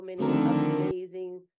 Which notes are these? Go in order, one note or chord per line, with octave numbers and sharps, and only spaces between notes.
D3 D#3 F3 A3 C4 A#4